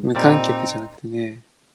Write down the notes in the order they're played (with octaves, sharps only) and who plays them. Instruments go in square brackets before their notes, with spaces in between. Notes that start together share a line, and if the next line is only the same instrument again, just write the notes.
[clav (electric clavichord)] A#2 G3 D5 [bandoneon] C4 [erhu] D#4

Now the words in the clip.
無観客じゃなくてね、